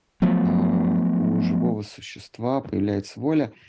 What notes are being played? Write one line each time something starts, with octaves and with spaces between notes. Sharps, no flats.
F3 F#3 A3 B3